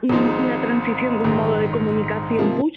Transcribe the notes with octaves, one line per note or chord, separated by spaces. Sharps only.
G#1 G#2 F3 C4 D#4
A#1 G#2 D#3
C3 F3 A#3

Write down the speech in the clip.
un, una, transición de un modo de comunicación push,